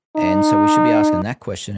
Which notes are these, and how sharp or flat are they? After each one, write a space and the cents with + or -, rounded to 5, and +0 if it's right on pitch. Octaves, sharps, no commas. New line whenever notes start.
D#4 -25